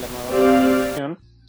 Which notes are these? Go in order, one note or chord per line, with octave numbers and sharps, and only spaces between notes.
C4 G4 D5 F5